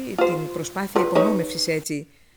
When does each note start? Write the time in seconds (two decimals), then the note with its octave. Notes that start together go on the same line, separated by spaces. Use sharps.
0.18 F4 C5
0.96 F4 B4
1.15 D#4 B4 C#5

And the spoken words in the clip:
την προσπάθεια υπονόμευσης έτσι